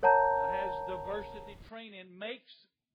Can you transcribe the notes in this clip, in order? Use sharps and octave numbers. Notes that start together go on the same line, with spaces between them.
A#4 C#5 F#5 A5 A#5 G6